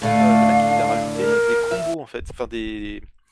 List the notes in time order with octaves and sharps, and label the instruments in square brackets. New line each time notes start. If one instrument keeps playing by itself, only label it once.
[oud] A2 D3 A3 [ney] F5
[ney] A#4
[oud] E5